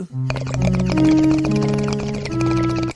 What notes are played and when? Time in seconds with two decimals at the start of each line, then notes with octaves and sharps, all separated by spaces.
0.11 C3
0.55 C2 F#3
0.93 C#3 D#4
1.44 C#3 G#3
2.28 B1 E4